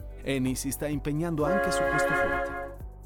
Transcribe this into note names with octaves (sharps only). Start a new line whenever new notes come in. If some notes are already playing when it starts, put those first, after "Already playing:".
C#4 F4 G#4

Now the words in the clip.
Eni si sta impegnando anche su questo fronte.